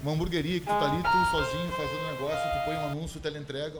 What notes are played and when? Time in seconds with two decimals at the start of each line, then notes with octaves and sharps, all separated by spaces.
0.67 G#3
1.03 A#5 F6
1.40 C5
1.71 C5
2.28 D#5 F5